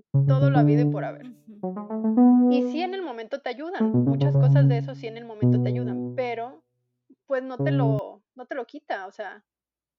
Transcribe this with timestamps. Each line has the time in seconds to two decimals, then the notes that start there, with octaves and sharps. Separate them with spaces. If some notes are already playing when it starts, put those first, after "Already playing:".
0.14 C#3
0.27 C#3
0.41 C#3
0.55 D3
1.63 F#3
1.76 G#3
1.90 A3
2.04 A3
2.17 B3
3.80 A3
3.94 B2
4.06 C#3
4.21 C#3
4.34 C#3
5.42 B2
7.59 C#3